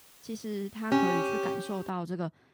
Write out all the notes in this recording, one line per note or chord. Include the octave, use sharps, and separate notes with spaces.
C#4 G4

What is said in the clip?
其实他可以去感受到这个